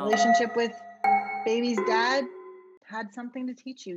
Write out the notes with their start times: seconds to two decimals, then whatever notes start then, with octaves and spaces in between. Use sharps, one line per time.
0.13 F5
1.04 G5
1.78 F#4